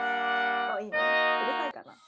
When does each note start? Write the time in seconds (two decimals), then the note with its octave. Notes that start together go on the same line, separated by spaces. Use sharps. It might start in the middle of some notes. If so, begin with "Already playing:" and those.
Already playing: G3 A#3 D4 F#5
0.92 A#3 D#4 F#4 D#5